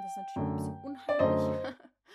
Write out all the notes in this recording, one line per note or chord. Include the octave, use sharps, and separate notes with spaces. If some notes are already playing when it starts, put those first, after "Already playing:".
Already playing: G5
F#2 D3 A3
D5
F#2 D3 A3 C5 D#5